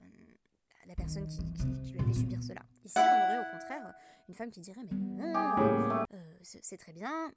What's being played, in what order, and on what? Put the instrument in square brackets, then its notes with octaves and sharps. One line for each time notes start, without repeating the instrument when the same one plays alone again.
[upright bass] D#3
E3
C3
A#2
B3
[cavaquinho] E4 F#5
[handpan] G3 B3
[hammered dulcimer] G4 G#4 D5
[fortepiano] A2 C#3 G3 [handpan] A#3 B3
[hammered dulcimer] A3